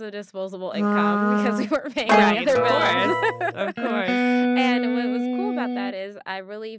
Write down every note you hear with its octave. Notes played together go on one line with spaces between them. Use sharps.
G#3
G#3 A3 G#4 D#5
A#2 B4 E5 B5
A#3
B3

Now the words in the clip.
of disposable income because we weren't paying Right, any other of bills. course. Of course. and what was cool about that is I really